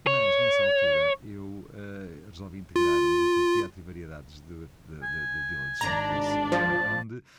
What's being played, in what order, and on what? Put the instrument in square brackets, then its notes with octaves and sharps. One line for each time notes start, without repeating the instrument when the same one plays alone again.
[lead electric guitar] C#5
[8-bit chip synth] F4
[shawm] G#5
[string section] G#1 D4 D5 [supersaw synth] A#5
[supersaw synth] F3 [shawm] A5